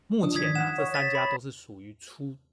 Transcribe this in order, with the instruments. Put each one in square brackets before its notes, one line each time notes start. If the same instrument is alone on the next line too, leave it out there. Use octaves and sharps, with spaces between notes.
[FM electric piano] F3 D4 [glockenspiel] D#6
[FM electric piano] D#3 [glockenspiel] D#6 G#6 B6
[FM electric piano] F#5 [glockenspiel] E7
[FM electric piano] C#5
[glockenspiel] A6 B6 E7
B5